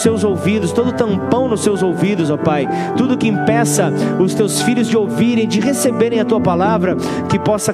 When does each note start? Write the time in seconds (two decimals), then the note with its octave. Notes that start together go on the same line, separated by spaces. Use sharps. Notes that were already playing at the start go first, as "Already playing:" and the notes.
0.05 F#2
0.31 F#2
0.58 G#3
0.84 F#2
1.09 F#2
1.36 D#3
1.63 A3
1.90 F3
2.16 G#2
2.42 F3
2.68 F3
2.94 A#1
3.22 D3
3.48 D3
3.75 G3
4.00 A#3
4.27 D3
4.53 G3
4.80 A#2
5.06 A#2
5.33 A#2
5.58 F#3
5.85 A#2
6.12 B3
6.38 F2
6.64 F3
6.91 C3
7.17 F2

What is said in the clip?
seus ouvidos, todo tampão nos seus ouvidos, ó Pai, tudo que impeça os teus filhos de ouvirem, de receberem a tua palavra, que possa